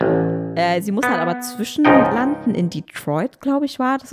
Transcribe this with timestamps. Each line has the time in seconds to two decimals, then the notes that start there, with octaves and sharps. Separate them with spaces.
0.01 A1
1.03 B3
1.85 C#2 G#2 F3 D#4 G5